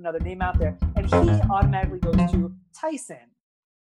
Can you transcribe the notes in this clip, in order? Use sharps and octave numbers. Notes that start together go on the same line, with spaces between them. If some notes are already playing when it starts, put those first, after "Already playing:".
E2
E2
E2
F2
E2
F2
E2
F2
A2
G#2
A2
C#3
D3
E3
F#3
F3
F#3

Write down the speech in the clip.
another name out there. And he automatically goes to Tyson,